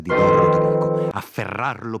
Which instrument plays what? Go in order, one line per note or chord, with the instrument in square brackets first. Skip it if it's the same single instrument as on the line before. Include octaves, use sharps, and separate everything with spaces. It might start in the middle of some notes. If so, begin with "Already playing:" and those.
[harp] F2 D#3 A4 B4 C6 F6